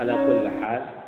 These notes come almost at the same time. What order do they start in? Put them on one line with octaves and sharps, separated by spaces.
C#4 C#5 D#4